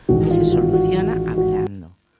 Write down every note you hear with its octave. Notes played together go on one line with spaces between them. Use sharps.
A1 G#2 D#3 F#4
F4
F#4
F#4
F#4